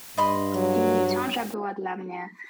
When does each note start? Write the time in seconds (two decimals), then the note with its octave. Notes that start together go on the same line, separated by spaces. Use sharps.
0.17 G2 D#5 B5 C6
0.55 F#3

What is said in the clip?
I ciąża była dla mnie